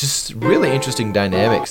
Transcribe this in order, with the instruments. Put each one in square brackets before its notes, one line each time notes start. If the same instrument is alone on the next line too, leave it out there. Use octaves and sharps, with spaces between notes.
[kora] F#3 C5 [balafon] D#4
[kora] A4 G5
[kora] B2 C#4 D4 [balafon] F#4 E5 F5
[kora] F#4 [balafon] G#5 A5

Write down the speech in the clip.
just really interesting dynamics